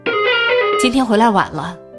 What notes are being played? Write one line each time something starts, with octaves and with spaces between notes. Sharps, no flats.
A#4
G#4
B4
A#4
B4
G#4
G#4